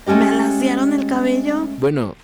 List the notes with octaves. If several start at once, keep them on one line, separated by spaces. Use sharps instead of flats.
G#3 A3 C#4 G4 D#5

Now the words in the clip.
¿Me alaciaron el cabello? Bueno,